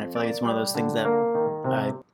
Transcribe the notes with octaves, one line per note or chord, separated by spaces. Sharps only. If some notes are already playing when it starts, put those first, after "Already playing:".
Already playing: F2
A#3 D5
G3
D3
A#3
D#3
C3